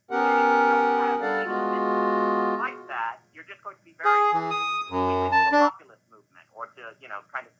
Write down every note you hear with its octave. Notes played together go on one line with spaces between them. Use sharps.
B3 C#4 G4 A#4 F#5
G3 D4 A4 D5 F5 F#5
G#3 B3 F4 F#4
G#4
E3
D#6
F#2
A5
D4